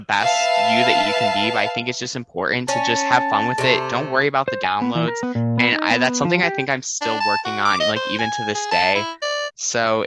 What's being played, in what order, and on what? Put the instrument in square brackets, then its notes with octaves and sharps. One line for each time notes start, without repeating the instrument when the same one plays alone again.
[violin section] B4 E5 F5 A5
[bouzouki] C#4 [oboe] A5
[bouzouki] C3 A3
[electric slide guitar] C5
G#5
B3
E3
A#4
B3
A#2
B3
D#4
B3
F3
G4
[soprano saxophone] D4
A5
F#4
D6
D#5
C5
G#5
G#4
A5
E4
D5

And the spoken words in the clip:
best you that you can be. But i think it's just important to just have fun with it. Don't worry about the downloads. And I, that's something I think I'm still working on, like even to this day. So